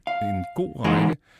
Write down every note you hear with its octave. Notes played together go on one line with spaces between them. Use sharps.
F5
G#2 E3 G#3 A#3 F#4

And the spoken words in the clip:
en god række